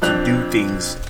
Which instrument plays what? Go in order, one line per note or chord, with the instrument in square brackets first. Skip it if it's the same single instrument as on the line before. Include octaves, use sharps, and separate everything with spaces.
[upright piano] F2 F3 C4 D4 F#6 F7